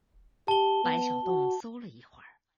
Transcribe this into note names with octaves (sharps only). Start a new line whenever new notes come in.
G4 A5 G7
B3
F#4